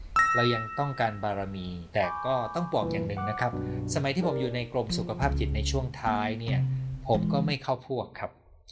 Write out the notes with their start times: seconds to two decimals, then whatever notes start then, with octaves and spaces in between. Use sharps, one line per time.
0.16 E6 A#6
2.02 G#5 B5 C#6 D6 G6
2.81 D2 A#2 E3 G3
3.17 F#5 D6 F#6
3.52 C2 G2 B2 F#3 G3
4.21 D#4 G4 A#4 D5
4.89 F3
5.22 C#2
6.06 A#3
6.48 C3
7.14 E3 G#3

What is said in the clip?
เรายังต้องการบารมี แต่ก็ต้องบอกอย่างหนึ่งนะครับสมัยที่ผมอยู่ในกรมสุขภาพจิตในช่วงท้ายเนี่ยผมก็ไม่เข้าพวกครับ